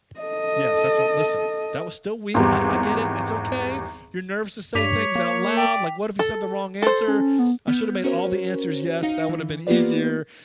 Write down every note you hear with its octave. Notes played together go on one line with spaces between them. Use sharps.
A4 D#5
G#1 E2 G3
G2 C#5 D6 B6 F7
A#3
D5 G5
A4
A4 C5
C#4
B3
B3 F6 G6
C#4 F#4 A#4 C5 C#5
D#4 F5 A#6 C#7
E3
A#3 B3 F4 G4 B4 D5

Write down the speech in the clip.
Yes, that's what, listen, that was still weak. I, I, get it. It's okay. You're nervous to say things out loud. Like, what if you said the wrong answer? I should have made all the answers yes. That would have been easier,